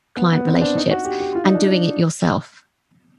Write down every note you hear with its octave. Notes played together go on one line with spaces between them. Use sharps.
B3
B3
C4
D4
D#4
F#4
G4
G4
F4
D#4
D4